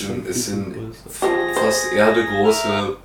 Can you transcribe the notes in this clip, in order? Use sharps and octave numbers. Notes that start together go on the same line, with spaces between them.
F3 G4 G#4 A#6
C5
A#4 E5 F6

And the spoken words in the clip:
sind, es sind fast erdegroße